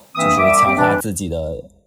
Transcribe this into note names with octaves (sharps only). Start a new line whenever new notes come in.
G2 E3 A#3 C4 E5 D#6
C2 E5 D6
D#2 C4 D6
E3 G3 D4